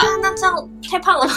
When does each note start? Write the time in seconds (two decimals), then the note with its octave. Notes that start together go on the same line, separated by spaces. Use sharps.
0.02 A4